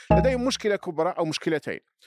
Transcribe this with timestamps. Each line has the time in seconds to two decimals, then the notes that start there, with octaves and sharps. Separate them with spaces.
0.10 C2 E3 A3 D#5 G#5 E7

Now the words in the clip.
لديهم مشكلة كبرى أو مشكلتين.